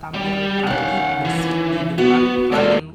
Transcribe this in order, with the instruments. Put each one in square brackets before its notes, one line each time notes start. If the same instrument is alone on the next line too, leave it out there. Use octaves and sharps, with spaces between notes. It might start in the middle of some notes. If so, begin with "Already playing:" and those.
[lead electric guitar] G3 G4
[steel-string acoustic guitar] D#3 C#4 [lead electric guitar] F5 F#5
[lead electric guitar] E3
[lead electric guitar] B3 [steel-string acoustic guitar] F#4
[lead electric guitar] G#3 A#3 [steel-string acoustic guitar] F4 A4 D5